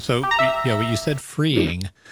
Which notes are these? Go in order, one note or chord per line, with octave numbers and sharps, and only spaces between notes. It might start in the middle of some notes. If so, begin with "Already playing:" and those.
G4
A#5
E5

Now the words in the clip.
So, yeah, what you said freeing,